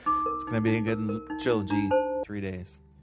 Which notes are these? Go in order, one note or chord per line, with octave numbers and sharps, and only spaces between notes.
D#4 D6
A#4
D#4
D#4
A#4
A#4
D#4
D#4
D4 A#5
C5 A5